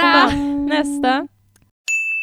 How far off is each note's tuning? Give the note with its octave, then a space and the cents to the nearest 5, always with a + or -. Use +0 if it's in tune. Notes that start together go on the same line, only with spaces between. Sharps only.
C#4 +45